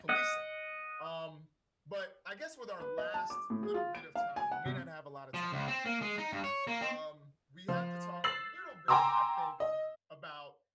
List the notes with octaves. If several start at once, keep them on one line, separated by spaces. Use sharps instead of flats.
D#5 F#5
B4
D#5
A5
D6
A2
G#4
F4
D7
F5
G#5
F#5
C3
F3
C#2
C4
A#3
G#3
D#4
G2
C#5
A#3
C4
F3
E6 A6 C7 F#7
G5 G#5 A#5 C6 D6 E6
D#5